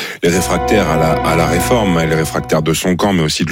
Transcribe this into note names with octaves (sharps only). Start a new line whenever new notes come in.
C2 B2 F4 B4 F#5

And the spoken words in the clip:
les réfractaires à la, à la réforme, les réfractaires de son camp, mais aussi de